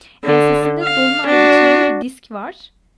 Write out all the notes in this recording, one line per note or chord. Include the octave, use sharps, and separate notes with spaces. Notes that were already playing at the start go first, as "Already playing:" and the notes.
D3
F5
D4 F#4